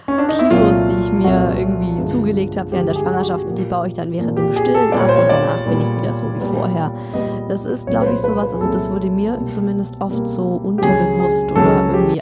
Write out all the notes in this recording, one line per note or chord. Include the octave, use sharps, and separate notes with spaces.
C#4
D4
D#4
E4
C2 A#2 F#3 A3 F4
C2 A#2 F#3 A3 F#4
G2 D3 F3 G#3 B3
G2 D3 F3 G#3 B3 G4
G4
G#4
F#4
G4
A#2 F3 A#3
A#2 F3 A#3
G4
G#4
A4
A#2 G3 B3 D5
C#5
C5
C#5
D5
A#2 G3 B3
A#2 G3 B3
A#2 G3 B3 D#5
C2 A#2 F#3 A3 C#5
B4
C5
B4
B4
G#4
C2 A#2 F#3 A3 A4
B2 G3 A#3
B2 G3 A#3
G4
C#2 C#3 F#3 G#4
G#4
C#2 C#3 F#3 A4
G4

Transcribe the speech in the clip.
Kilos, die ich mir irgendwie zugelegt habe während der Schwangerschaft, die baue ich dann während dem Stillen ab und danach bin ich wieder so wie vorher. Das ist, glaube ich, sowas, also das wurde mir zumindest oft so unterbewusst oder irgendwie,